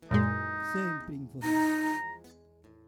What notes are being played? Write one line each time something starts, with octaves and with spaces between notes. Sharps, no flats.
F#2 A#2 G#3 D#4
D#4 A#5